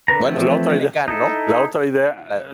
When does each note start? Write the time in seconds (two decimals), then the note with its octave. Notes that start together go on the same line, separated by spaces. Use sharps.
0.08 D3 A#4 B4 A#5
0.24 E3 F3 A3 C4 E4
1.08 D#4 E4 A4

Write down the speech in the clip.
Bueno, la otra idea, ¿no? La otra idea,